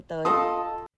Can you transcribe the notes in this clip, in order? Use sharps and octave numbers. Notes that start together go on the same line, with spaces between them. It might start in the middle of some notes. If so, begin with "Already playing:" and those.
F4 A4 D#5 D#6